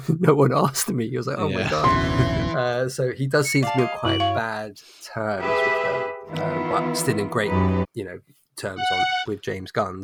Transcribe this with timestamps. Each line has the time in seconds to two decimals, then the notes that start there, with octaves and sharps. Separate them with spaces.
1.84 D1 B1 F#2 E3 C6
3.45 C#7
3.63 D5 F5 A5
3.78 D#5 C6 D6 G#6
4.05 G2 E4 F#4 D7 F#7
4.20 C#5 F5
5.41 G4 G#4 B4 E5
6.28 D#3 E3 B3 E4 F4
7.47 F#2 D#4 G4 B4
8.75 F#5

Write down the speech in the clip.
"No one asked me." He was like, "Oh my god!" uh, so he does seem to be on quite bad terms with them, uh, but still in great, you know, terms on with James Gunn.